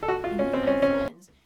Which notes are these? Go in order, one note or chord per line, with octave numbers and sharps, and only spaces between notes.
A4
F#4
F4
C#4
C4
C#4
C#4